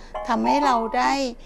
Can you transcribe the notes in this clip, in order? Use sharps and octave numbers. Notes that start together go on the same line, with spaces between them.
D#5 F#5 G#5 C6 C#6
F5 A5 A#5
G4 G5 B5 D#6
D#4 D6